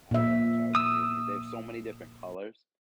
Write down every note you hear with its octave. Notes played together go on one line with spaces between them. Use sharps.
A#2 E5
D#6 E6